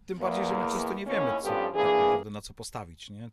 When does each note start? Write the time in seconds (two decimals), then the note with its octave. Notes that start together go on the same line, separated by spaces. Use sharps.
0.20 E2 A#3
1.07 D#2 A2 C#4
1.43 G2 F3 B3 C#4 G4 A4
1.74 E3 A#3 D4 G#4